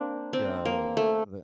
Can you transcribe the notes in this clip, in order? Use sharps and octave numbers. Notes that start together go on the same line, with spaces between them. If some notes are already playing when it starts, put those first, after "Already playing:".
Already playing: A#3 C4 D4
C4
A#3
A3